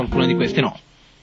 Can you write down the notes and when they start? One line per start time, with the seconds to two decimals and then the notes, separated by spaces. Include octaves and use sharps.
0.07 G#3
0.12 F3 A#3
0.28 C3
0.44 G3 G#3